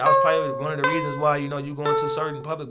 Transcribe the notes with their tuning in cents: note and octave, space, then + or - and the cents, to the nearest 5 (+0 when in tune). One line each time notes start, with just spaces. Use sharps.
C#5 -40
C5 -45
A4 +15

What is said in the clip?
I was probably one of the reasons why, you know, you go into certain public